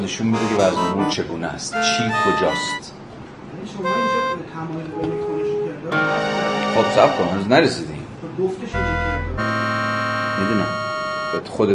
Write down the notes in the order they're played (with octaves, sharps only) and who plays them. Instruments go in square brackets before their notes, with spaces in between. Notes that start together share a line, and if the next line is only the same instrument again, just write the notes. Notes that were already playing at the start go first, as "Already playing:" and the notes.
[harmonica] F#3 G#3 A#3
E3 F#3
[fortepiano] A3 [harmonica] D#4 E5 B5
[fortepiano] D#3 D4 F#5 [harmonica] B4
[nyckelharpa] A3 F5
D#5 A5
D4 B5
[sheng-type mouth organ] C5
[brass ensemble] G#4
[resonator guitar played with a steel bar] D#3 [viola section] G#3 D5 [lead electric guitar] C4 [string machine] F#5 A#5
[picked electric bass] E1 [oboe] B4 [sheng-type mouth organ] F5
[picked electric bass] A2 [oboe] C4 [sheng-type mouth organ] D#5 C#6 F6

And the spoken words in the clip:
نشون میده که وضع امور چگونه است. چی کجاست. یعنی شما اینجا تمایز بین کنش کردار هست خب صبر کن. هنوز نرسیدیم. گفتش اینجا کردار. می‌دونم. به خود